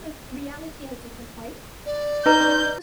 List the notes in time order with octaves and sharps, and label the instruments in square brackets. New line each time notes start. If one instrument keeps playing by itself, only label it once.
[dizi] D5
[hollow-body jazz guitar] D#4 [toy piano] B4 A#5 [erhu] G6